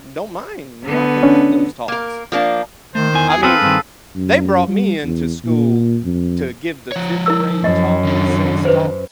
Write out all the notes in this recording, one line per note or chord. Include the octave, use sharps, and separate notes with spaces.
D3 B3
C#4 D4
A#3 A#4
F3 A#3 D4
D#3 A3 C5
E2 E3 G#5
G#4
C4 G#4 A4 B4 F5
G2 D#3 C4
F#2
G3
E2
A#2
F2
F3 C#5
E4 A#4 E6
F#2 D#5
D#3 D4
B4 C5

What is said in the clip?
don't mind. You know, I can have those talks. I mean, they brought me into school to give the fifth grade talk, sex talk